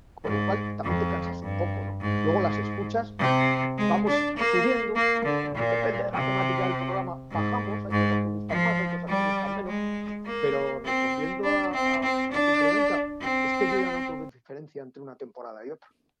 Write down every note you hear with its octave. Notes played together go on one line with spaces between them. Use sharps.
G#2
F2
G2
G#2
C3
G#3
D4
A#3
A#3
D3
A#2
C3
G#2
G#2
F3
G3
G#3
A#3
C4
D4
C4
C4
D4
C4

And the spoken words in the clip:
con lo cual también te cansas un poco, ¿no? Luego las escuchas, vamos subiendo, depende de la temática del programa, bajamos, hay cosas que gustan más, hay cosas que gustan menos, pero respondiendo a, a tu pregunta, es que yo ya noto diferencia entre una temporada y otra